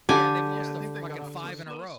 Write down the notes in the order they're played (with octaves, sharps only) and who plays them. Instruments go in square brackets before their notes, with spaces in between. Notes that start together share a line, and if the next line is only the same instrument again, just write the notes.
[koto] D3 G4 G#5